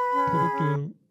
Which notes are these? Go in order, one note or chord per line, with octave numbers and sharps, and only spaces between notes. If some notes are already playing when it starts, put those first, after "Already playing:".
Already playing: B4 B5
C#4
G#4
C#4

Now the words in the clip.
Produkte